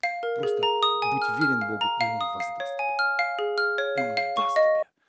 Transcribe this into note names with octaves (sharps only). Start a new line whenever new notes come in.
F5
A#4
G#4
A#5
D#6
G#5
F6
F6
F5
A#5
F5
D#6
F5
C#5
G#5
F6
F5
G#4
F6
C#5
F5
F5
C#6
D#5